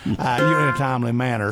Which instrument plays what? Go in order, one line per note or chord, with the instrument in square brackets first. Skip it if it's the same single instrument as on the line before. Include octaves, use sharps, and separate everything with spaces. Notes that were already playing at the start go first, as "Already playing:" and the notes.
[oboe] F4 [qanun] C5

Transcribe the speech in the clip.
you know, in a timely manner.